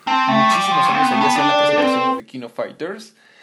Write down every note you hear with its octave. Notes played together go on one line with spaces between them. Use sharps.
C4 A5
A3
G5
G3
G5
F3
C4 G5
B3
A3
G5
B3 A5
D4
D5
A4
C4 B4